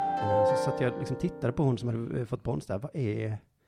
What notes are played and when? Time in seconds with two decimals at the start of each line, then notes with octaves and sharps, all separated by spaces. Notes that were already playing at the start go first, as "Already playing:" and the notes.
Already playing: F2 D3 G3 G4
0.17 A4 C5
0.48 A#4 D5